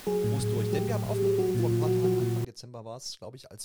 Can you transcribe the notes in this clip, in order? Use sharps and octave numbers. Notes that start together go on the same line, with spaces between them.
F#3 G#4
A2
A2
F#3
F#3 G4
A2
A2
F#3
F#3 F#4
A#2
F4
A#2
F#4
F#3
F#3 F#4
A#2